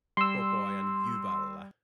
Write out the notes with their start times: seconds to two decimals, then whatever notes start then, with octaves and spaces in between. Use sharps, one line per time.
0.17 G3 C6 E6